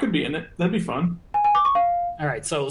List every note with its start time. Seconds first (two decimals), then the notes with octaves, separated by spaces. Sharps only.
1.34 G#5
1.45 G#5
1.55 D6
1.65 C#6
1.75 F5